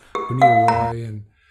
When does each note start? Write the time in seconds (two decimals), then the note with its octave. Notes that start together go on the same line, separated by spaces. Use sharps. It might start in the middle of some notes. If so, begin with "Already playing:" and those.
0.15 G4
0.42 F5
0.68 A#5